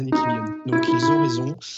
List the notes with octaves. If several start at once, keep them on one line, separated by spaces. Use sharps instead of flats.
D#4
E4
E4
E4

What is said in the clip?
années qui viennent. Donc ils ont raison.